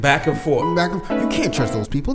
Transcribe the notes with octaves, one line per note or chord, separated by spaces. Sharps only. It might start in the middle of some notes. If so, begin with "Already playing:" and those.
F#5 A#6
G#4 B5
A3 C#4 D#4 B4 D#5 E5
A#3 C4 E4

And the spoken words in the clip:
back and forth. Back and- you can't trust those people.